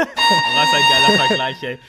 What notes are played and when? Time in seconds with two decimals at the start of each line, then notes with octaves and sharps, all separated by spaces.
0.18 A#5
0.48 A#5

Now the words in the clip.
was ein geiler Vergleich, ey.